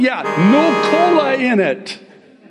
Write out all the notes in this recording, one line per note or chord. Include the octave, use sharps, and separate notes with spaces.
D#3 G3 G#3 G#4